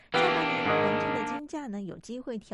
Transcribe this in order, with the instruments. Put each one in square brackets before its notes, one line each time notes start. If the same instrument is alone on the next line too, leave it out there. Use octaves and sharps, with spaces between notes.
[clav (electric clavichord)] E3 B3 G4 [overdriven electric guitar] A#3 D4
[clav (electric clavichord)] G#2 D#3 G#3